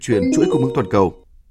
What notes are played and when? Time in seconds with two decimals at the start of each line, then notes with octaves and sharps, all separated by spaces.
0.12 B4
0.22 C4
0.32 D#4
0.42 F#4
0.52 A#4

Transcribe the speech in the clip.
chuyển chuỗi cung ứng toàn cầu.